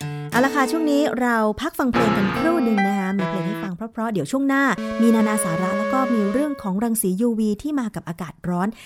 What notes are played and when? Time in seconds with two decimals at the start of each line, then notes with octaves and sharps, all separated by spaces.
0.01 D3
0.32 B3 D#4 A4
1.94 E2 A#2 C#3 F3 G#5 E6
2.36 A#3 C4
2.78 G5 B6
3.19 E3 E4
4.78 A3 C#5
5.20 G#3